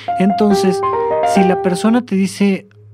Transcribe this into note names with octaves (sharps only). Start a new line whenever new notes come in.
F5
F5
G4 G5
C6
A#4 A#5
D#5
F5
G4 G5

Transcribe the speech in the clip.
Entonces, si la persona te dice,